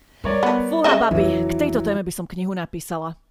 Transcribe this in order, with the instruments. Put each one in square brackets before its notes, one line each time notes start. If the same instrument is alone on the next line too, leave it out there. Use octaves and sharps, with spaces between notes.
[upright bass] G3 [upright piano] A#4 C#5 D5
[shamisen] B3
C#3 D#5 E5
[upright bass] F2 [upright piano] E3 F#3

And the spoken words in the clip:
Fúha, babi, k tejto téme by som knihu napísala.